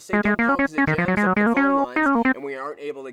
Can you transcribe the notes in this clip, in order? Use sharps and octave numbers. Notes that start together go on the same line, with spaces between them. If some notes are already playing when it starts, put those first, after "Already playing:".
G#3
G#3
A#3
C#4
C#4
C#4
D#3
F3
F#3
G#3
F#3
G#3
A#3
C#4
D#4
C#4
A#3
C4